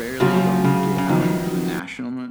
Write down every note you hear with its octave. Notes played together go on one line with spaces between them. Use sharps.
C#3 F3 F#3 C#4 F#4
C#3
C#3
D#3 F3 B3 D#4 F#4